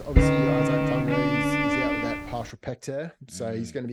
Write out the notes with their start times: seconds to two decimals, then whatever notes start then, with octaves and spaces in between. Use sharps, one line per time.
0.16 D3 D#3 C#4 B4 C7
1.10 D4